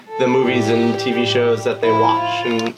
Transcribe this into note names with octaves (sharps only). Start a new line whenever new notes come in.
A4
A2 E3 G3 G4
A2 G3
A2 F3 E4
F4